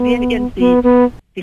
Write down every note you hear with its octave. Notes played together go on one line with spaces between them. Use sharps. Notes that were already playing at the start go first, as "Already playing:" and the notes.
Already playing: B3
B3
B3